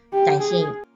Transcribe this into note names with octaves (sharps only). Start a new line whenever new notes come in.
G4
G#4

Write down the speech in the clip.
展现